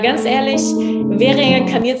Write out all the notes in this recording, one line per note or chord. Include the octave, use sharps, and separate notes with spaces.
A3
A3
D#4
A3
C#3
C#3
F#3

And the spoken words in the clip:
ganz ehrlich, wer reinkarniert